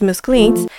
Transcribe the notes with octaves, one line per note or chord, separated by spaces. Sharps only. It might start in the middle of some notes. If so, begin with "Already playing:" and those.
F3 A3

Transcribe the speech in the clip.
meus clientes,